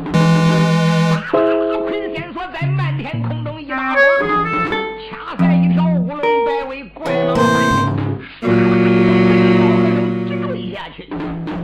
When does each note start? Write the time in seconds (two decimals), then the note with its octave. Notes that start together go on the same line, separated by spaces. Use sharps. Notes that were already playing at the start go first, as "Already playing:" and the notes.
0.14 E3 G#3
1.33 E4 G#4 C5 E5
2.61 C#3
3.13 A#2
3.70 C4
3.95 C#5
4.22 G#4
4.45 A4
4.72 A4
5.39 F2
6.23 A#4
7.06 C3 E3 B3 C#5
7.35 A2 C3 A#3 C5
7.71 G#2 C#3
8.42 A#2 F#3